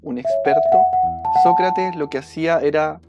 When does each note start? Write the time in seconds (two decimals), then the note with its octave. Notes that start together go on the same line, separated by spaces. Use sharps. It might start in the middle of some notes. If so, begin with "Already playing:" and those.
0.25 E5
0.30 C#5
0.46 F#5
0.51 E5
0.66 E5
0.72 F#5
0.93 F#5
1.25 A5
1.36 F#5
1.46 A5